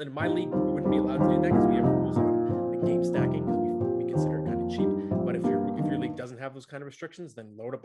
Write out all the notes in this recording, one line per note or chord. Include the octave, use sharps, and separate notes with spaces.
A#2 F3 D#4 G4
D#2 D#3 G3 C4 F4
D#2 D#3 G3 C4
D#2 D#3 G3 C4 F4
C2 A#2 G3 A#3 D#4
F2 C3 G3 D#4
A#2 A#3 D#4
A#2 F3 C4 F4
A#1 A#2 F3 C4
F2 C3 G3 D#4
G2 F3 A#3 F4
A#2 F3 C4 G4
D#2 D#3 C4 G4
F2 F3 A#3 F4
G2 G3 D#4 G4
A#1 A#2 G3 C4
G2 G3 A#3 G4
G2 D#3 A#3